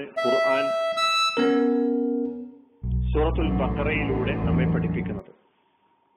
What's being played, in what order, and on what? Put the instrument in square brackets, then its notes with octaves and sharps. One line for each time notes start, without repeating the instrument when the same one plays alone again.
[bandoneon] E5
E6
[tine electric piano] B3 C#4 A#4
[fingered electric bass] B1
[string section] A1 F#2 D3
[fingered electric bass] E2